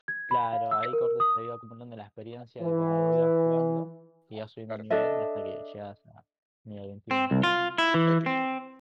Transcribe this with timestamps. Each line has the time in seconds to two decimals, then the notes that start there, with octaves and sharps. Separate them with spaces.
0.08 G#6
0.31 B5
0.53 F5
0.71 E6
0.93 A#4
1.20 D#6
2.62 E3
4.90 D4 A4 D#5 E5
7.11 C4
7.31 C2
7.43 F4
7.78 E4
7.94 E3
8.26 C4